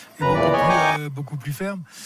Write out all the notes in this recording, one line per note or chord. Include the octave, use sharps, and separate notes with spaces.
F#2 B4 A#5
E2 A#2 E3 D5
C#5 D#5 G#5
D#5 G5 G#5 A#5 C#6 D6